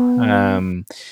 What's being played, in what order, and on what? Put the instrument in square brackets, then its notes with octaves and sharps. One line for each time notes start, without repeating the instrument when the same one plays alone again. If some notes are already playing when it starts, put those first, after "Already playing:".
Already playing: [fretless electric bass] B3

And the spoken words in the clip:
Um,